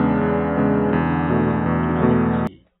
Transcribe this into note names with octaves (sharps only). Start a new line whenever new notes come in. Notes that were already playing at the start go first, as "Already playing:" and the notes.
Already playing: E2 C#3 G#3 B3 D4
E2
C#3 G#3 B3
E2
B2 A3
E2
B2 A3